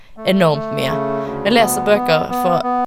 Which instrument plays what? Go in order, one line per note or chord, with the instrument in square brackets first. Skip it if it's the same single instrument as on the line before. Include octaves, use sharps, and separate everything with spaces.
[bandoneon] A3
A3
C#3
D2
B3
B3
B3
B3